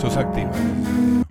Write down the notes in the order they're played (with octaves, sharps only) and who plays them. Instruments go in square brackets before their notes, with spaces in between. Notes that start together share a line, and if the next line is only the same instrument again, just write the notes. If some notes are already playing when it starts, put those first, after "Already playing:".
Already playing: [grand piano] C#2 F#3 G3
E3
C3
[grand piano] G#2 [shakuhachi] A#3
[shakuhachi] B3
[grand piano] G#2
[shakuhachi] B3
[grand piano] A#3